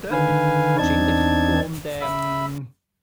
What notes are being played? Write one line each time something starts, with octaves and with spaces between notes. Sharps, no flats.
D3 D#3 B4 F5 G#5
E2 C4 D4 D#4 A5 G#6
E5 B5